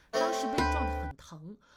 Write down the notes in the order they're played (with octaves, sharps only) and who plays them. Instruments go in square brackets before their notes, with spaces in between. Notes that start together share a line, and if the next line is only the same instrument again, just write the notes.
[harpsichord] A3 C4 C#4 [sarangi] G5
[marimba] D2 C6 G6 [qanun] B4